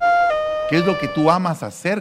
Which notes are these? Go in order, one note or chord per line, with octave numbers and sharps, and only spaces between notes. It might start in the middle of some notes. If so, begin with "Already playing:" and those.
Already playing: F5
D#5
D5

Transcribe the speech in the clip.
¿Qué es lo que tú amas hacer?